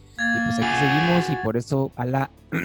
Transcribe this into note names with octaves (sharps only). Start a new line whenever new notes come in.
A#3 G#6 A6
F4 G#4 F#5 A6
F#4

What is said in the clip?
Y pues aquí seguimos y por eso a la,